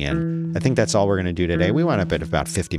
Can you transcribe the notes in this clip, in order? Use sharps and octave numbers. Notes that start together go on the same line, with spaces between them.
E3
E3